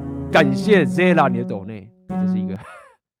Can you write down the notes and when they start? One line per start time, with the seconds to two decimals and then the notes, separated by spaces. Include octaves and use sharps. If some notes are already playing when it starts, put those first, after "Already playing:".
Already playing: E2 C#3
0.31 G3
0.61 F#3
0.90 F#3
2.11 F#3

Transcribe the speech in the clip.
感谢 Zella 你的抖内，给这是一个